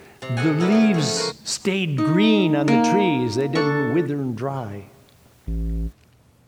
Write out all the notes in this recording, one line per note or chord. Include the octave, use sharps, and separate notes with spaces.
C3
A4 D#5 F#5 G#5
B3 E4 A#4 B4 D5 E5
C#3 G#4
F3 A3
A#3 F#4 A#4 B4
D#4
A#3
D4 A4 C#6
A1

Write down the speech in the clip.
The leaves stayed green on the trees, they didn't wither and dry.